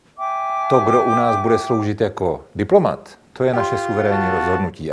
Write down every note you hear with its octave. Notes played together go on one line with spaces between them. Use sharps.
E5 G5 G#5 D6
F4 G4 C6
F#4 A5